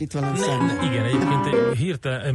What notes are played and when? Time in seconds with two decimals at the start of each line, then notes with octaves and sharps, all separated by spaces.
0.23 G4
0.39 B4
0.60 C#4
0.79 C4
1.13 C#3
1.26 G3
1.53 A#3